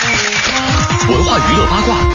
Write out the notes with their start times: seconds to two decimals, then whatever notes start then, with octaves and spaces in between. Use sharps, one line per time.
0.01 A#3
0.12 G#3
0.51 C4
0.71 D#4
0.91 F4
1.28 D#4
1.67 F4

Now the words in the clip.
文化娱乐八卦，